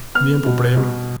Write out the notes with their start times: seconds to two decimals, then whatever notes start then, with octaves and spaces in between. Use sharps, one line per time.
0.14 B3 F6
0.46 B2
0.77 B2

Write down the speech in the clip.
nie ein Problem,